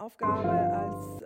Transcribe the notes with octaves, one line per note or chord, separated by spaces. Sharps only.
G1 C6
F3 F5